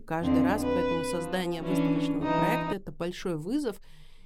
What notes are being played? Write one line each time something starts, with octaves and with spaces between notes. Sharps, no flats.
F2 D3 C4
B4
F3
E3 C#4 D4
E3 D#4